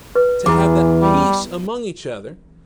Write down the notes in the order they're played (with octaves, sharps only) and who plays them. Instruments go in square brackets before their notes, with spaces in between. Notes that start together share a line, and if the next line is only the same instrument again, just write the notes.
[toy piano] B4
[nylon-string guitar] E2 [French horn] E3 [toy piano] E4 D6
[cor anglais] G3